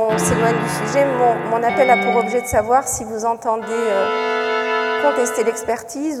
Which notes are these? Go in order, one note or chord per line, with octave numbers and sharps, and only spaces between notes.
E2 D3 F3
G3 F#5
B3 A4 E5 F5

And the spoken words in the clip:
on s'éloigne du sujet. Mon, appel a pour objet de savoir si vous entendez euh, contester l'expertise